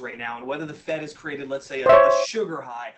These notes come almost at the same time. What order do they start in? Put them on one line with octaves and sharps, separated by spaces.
C5 E5 C#5